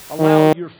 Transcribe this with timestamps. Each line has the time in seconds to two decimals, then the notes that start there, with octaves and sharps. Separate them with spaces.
0.20 D#3